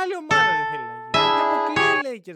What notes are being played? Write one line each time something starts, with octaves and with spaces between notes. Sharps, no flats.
A4
D4 E4 G#4 E5
G4 G#4 C#5